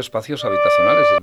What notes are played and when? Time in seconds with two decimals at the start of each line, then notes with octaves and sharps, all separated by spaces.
0.41 D5